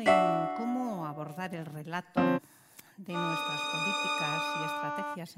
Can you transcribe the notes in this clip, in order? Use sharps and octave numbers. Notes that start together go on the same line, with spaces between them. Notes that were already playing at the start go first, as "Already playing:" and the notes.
D4 F#4 E5 B6 C7
F3 C4 C#4
D4 D#6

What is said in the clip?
en cómo abordar el relato de nuestras políticas y estrategias